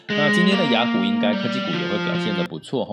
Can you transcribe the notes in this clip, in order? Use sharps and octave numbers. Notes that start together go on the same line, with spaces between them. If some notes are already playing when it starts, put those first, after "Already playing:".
G#3
A#3
G3
F3
F3